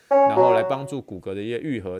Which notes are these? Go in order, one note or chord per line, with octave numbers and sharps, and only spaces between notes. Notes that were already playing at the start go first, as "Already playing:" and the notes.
C#4
F#3